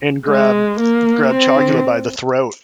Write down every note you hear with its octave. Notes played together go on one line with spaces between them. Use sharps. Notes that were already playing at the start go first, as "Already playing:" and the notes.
G#3
A#3
C4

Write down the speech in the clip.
and grab grab Chocula Mhm. by the throat